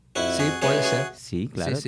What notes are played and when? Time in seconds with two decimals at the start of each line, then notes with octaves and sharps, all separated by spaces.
0.16 F2 E4 F#4
0.39 F#4 G#4
0.62 C#3 E3 G#3 F#4 G#4
0.84 F#4 G#4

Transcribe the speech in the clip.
Sí, puede ser. Sí, claro, Sí, sí.